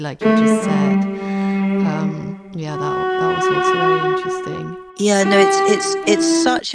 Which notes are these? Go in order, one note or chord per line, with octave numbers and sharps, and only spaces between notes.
A3
G3
G3
F#4
G4
E4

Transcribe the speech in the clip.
like you just said um yeah that that was also very interesting yeah no it's it's it's such